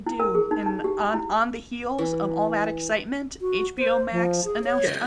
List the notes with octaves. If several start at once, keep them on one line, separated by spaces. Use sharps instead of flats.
E4
A#4
G#4
D#4
D#4
G4
B5
E4
E3
F#4
C5
F3
G#4
C#5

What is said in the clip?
do. And on on the heels of all that excitement, HBO Max announced yeah.